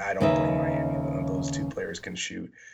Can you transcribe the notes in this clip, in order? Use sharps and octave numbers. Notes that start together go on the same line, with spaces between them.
D#2 C#3 C#4 D#4 B4 E5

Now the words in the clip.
I don't blame Miami. Those two players can shoot.